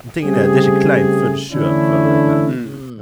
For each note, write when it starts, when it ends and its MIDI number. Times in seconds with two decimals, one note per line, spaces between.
0.23 1.44 49
0.23 1.44 55
0.23 1.44 57
0.23 1.44 60
0.23 1.44 67
0.23 1.44 68
1.52 2.51 50
1.52 2.51 52
1.52 2.51 57
1.52 2.51 61
1.52 2.51 62
1.52 2.51 64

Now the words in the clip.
tingen er, det er ikke kleint før du sjøl føler det er kleint. Mm.